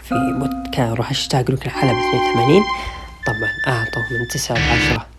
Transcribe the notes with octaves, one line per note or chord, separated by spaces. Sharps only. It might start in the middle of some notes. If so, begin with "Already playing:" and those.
B3 C4 F5 D#6
D4 F#4 G5 C6
A6
C#2 D3 D#3 B3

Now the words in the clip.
في روح أشتاق لك الحلبة اثنين وثمانين. طبعا أعطوا من تسعة لعشرة